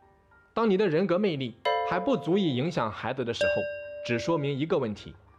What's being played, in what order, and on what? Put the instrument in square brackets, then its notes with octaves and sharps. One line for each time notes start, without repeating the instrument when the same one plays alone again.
[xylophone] A4 C5 D5 F5 B5
[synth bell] D5